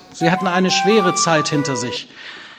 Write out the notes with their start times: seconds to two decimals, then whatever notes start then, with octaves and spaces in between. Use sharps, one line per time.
0.21 F#5
0.37 C6
0.69 G5
0.89 D6
1.51 B4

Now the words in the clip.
Sie hatten eine schwere Zeit hinter sich.